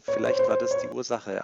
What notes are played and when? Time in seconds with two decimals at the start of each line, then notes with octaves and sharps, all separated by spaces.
0.08 C#5
0.25 C5
0.39 C5
0.71 C#5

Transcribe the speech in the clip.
Vielleicht war das die Ursache.